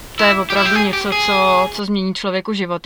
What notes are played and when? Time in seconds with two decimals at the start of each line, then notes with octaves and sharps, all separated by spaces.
0.19 E4
0.50 G4
0.57 E4
0.65 G4
0.75 G#4
0.93 G4
1.12 G#4